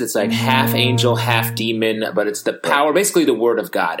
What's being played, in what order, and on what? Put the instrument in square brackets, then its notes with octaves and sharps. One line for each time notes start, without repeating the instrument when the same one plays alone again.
[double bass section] A#2 A#3